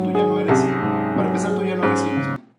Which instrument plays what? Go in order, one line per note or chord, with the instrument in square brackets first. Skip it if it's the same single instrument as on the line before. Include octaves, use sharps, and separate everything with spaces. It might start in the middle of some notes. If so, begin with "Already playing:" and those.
Already playing: [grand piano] G#2 F#3
G#4
[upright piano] C2 C3 [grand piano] C#4
[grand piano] G#2
F#3
G#4
[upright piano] G#2 [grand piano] C#4
[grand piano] C#3